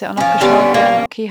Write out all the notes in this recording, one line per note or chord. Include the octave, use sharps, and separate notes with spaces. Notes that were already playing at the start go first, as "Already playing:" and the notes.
F3 C#4
D3 G3 B3 C#4
A#3